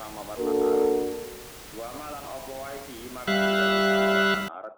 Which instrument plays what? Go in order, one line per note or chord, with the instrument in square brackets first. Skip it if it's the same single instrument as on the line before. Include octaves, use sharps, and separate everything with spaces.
[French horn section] A#3 D4 F#4 A4 A#4
[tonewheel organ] G3 E5 F5 F#6